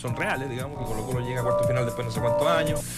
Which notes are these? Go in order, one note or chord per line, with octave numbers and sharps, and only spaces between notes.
C4 D#4
C3 E3 F#3 G#3
A#4
E4 B4 D5 F5
B3 D4 A#4 A5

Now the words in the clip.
son reales, digamos, que Colo Colo llega a cuarto final después de no sé cuántos años,